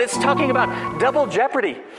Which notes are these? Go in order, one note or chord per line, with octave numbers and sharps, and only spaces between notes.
A#2 F#3 B5
C#6
B5
C#6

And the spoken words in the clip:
It's talking about double jeopardy.